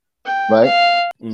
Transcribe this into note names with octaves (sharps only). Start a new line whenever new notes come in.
G5
F5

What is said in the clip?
right? Mm-hmm.